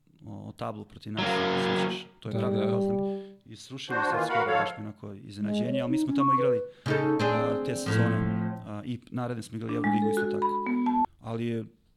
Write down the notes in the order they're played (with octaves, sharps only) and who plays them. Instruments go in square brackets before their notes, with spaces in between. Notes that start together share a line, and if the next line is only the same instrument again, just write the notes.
[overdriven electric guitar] F#3 A#3
[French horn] G3
[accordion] D4 F#4 C5
D#3 E3 A#3 F4
F#4 A#4 F5 F#5 B5
G#2 F3 A4 C#5 F5
[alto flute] G#3
C#5
D#4
C#4
C#6
B4
[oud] C#3 D#4 A4
C4 D4 G#4
A2 F3
[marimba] D4
G#3
A4
F#4
B5
B3
A5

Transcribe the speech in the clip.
o, o tablu protiv nas, ako sećaš. To je Da, pravilo da. da. kao I srušili je sad skoro, baš mi onako iznenađenje, ali mi smo tamo igrali a, te sezone a, i naredne smo igrali Euroligu isto tako. Ali je,